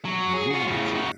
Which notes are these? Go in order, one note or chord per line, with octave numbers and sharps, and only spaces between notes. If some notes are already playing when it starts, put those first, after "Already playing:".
F#3
G#4
F4 F#4
A2 C#3
D#4 F#4